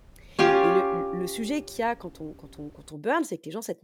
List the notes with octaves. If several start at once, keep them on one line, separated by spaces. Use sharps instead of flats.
C#4 F4 G4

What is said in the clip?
Et le, sujet qu'il y a quand on, quand burn, c'est que les gens, cette